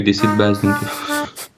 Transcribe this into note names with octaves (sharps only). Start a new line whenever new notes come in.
D#4
D4
D4